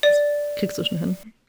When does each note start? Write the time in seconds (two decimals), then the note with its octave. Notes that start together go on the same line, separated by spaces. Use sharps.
0.03 D5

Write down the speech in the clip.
Das kriegst du schon hin.